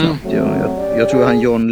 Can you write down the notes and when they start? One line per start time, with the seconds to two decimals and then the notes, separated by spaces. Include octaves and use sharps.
0.25 F#3 A3 C4
0.78 C#4 G4 D5
1.09 G#4